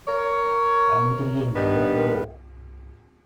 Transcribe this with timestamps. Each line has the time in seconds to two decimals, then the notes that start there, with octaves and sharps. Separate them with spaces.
0.08 A#4 C#5
1.55 D#3 G3 B3 D4